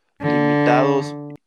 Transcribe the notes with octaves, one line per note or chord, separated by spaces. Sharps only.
D3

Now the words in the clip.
limitados